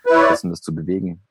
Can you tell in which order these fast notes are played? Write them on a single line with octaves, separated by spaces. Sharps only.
B4 E4 C#5 D5